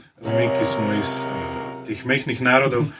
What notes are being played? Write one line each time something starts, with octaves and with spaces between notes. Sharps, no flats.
C#2 C3 F#3 C#4 E4 A#4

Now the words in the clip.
mi, ki smo iz uh, teh mehkih narodov,